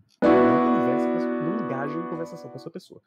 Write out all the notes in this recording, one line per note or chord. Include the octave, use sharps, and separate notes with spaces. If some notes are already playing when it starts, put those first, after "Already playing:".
B3 D4 E4 F#4